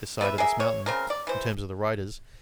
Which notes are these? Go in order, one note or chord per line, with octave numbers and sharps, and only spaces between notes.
B3 B4 D5 E5
G#4 A#4 D#5 E5
C#5
C#3 C4 A#4
D5
E3 C5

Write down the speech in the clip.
this side of this mountain in terms of the riders